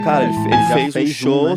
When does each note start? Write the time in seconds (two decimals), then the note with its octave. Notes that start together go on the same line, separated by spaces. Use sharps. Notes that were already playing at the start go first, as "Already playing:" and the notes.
Already playing: G#3 A5
0.09 E3
0.22 E4
0.37 A2
0.51 E3 G#5
0.66 E3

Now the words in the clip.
Cara, ele, faz? ele Ele fez, fez um um, show, né?